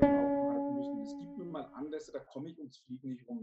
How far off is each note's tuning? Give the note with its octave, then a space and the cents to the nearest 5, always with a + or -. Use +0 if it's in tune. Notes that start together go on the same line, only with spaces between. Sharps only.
C#4 +30